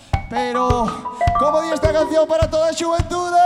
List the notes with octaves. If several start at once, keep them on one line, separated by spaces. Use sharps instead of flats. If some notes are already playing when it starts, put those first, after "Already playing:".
G5
G#5
D6
A4
D#6
B5
F5
D6
A5
C5
G4
F4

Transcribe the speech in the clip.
Pero, como di esta canción para toda a xuventude?